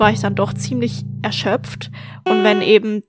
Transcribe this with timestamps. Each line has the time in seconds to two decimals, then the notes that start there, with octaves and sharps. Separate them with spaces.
0.02 A2 C#3 G3
2.26 F#4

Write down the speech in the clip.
war ich dann doch ziemlich erschöpft. Und wenn eben